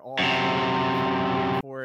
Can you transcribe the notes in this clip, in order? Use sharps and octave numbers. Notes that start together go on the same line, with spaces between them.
F#2 C3